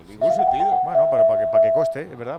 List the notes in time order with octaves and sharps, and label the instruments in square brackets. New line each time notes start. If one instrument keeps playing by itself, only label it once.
[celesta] E5
F5
F#5
G5
G5
F#5
E5
E5
E5